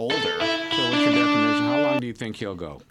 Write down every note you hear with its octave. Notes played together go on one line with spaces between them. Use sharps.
A4
E4
E4
D4
D4